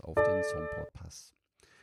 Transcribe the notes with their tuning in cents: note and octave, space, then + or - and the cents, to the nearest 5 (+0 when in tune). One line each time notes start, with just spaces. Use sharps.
A4 -20 D5 +15